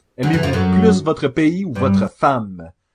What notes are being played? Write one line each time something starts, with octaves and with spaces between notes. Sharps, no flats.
D2 D3
E2 E3
F2 F3
F#2 F#3
G2 G3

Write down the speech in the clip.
»«Aimez-vous plus votre pays ou votre femme?»